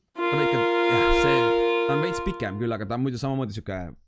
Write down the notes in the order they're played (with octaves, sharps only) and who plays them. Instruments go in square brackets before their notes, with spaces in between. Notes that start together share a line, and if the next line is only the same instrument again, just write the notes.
[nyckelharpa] F4 A#4